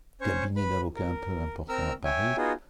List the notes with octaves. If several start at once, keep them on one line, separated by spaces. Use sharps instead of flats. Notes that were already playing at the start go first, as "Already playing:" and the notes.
C#4 C5 C#5 C#6
B4 B5
A#4
C4 A#4 A#5 E6 F6
C#5 E5 G5 G#5
B3 D#4 F4 F#4 G#4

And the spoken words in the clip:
cabinet d'avocats un peu important à Paris